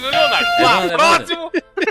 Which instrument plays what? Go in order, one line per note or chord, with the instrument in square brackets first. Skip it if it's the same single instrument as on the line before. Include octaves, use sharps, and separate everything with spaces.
[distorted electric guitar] F5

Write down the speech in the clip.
nem o Leonardo. Pá, Evandro, próximo!